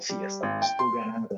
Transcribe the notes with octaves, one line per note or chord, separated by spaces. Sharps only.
G3
G#1
G5
C6